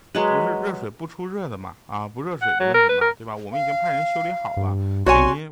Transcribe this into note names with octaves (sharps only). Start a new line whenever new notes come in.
F#3 G#3 B4
F#5
F#3
A#4
B4
A#4
F5
G2
B1 F#4 C#5 G#5 C6